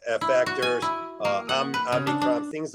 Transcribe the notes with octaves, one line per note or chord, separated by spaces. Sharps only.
E4
F#4
G#5
E4
A#3
F#5
B4
C#3
D4
D4